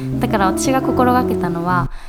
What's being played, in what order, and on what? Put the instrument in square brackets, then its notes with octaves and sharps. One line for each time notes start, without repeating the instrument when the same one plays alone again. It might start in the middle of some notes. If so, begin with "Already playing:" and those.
Already playing: [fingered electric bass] C3
[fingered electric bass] D2 [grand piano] C#4 D#4
[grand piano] D#4 F4
[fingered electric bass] D2 [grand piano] E4
[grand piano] D#4 F4
[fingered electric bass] C#3 [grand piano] D#4 F4
[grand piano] E4 F#4
[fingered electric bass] F#2
[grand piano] D#4 F4
[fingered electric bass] F#3 [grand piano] E4 F#4
[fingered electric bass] D3
C3